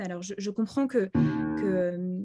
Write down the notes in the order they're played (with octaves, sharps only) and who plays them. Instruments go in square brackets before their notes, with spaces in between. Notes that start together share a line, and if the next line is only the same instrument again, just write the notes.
[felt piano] D#2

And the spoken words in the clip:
Alors, je, comprends que, que